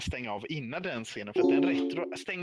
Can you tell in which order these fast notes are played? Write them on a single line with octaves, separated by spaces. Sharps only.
F#4 F4 A4 C#4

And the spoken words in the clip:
stänga av innan den scenen. För att den retro, stänger